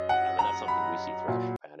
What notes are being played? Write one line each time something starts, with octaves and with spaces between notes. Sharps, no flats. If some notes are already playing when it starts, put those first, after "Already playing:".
Already playing: F#2 D#5
F#5
A#5
B5
A#2 F#3